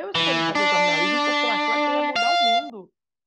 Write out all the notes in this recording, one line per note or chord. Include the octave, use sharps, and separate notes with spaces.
E3
D4
F5